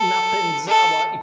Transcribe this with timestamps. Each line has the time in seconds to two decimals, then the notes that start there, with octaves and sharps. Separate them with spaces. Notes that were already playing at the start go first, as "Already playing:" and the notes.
Already playing: A4
0.68 A4